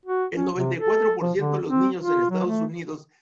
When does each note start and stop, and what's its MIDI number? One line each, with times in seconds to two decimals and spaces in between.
0.05 0.25 66
0.36 0.48 61
0.56 0.72 48
0.78 1.13 69
1.21 1.32 53
1.37 1.56 50
1.68 1.88 60
2.00 2.28 65
2.30 2.43 54
2.46 2.65 57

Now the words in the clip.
El 94% de los niños en Estados Unidos